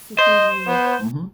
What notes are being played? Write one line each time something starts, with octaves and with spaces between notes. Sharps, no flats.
C5 D#5
B3